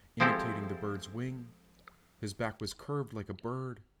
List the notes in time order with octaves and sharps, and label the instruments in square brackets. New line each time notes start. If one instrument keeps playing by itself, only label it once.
[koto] F3 G#3 C4 E4 G4 A4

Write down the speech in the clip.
imitating the bird's wing. His back was curved like a bird,